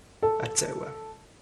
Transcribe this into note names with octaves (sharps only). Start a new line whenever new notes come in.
A4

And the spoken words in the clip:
erzählen.